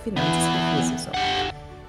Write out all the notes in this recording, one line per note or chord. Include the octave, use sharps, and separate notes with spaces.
E3 B3
G4 F#5